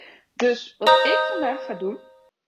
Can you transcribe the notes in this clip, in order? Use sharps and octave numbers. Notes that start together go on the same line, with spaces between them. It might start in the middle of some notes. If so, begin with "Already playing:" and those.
C5 D#5 A#5 D#6 G6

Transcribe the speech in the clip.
Dus wat ik vandaag ga doen.